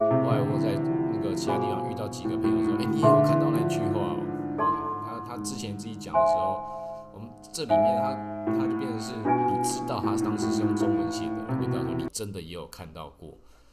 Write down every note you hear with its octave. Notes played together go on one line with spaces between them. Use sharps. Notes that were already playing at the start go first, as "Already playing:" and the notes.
Already playing: A2 G#4 C5 E5
C3
D3
E3
E3
F3
F3
B2 G#4 C5 F5 G#5 B5
A2
A2
G#2
A2
D3 G#4 B4 E5 A5 C6
E3
F3
G#2
E4 A4 D5 A5 C6
G#2
C5 E5 G#5 C6
G#2 C5 E5 G#5
A2
B2 D4 F4 B4 D5 G#5
A2
G#2
A2
G#2
A2 E4 B4 F5
C3
B2